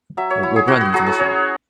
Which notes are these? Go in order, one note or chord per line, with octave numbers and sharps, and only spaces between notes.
F#3 E5
C#5
E4
G#4
E4 F#4
F#4
F#3 G#4
G#4
C#4 C#5